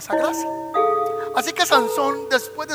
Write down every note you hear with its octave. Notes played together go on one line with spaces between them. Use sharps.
E4 C#5 D#5
G#4 A4 F5 D#6
A4 B4 A#5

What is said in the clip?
esa gracia. Así que Sansón, después de